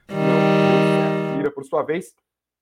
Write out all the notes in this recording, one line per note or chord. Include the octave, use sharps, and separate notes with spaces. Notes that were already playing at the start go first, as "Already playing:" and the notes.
D#3 G3